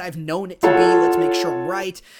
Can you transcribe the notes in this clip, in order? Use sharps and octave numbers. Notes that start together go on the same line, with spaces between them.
F4 A4 C#5 F#5